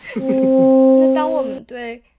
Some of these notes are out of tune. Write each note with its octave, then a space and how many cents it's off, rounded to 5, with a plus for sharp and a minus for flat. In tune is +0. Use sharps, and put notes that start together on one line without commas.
C4 +15